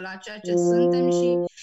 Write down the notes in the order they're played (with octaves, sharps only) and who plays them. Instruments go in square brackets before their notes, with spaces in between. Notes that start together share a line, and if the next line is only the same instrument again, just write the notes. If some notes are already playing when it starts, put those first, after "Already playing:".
[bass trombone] F3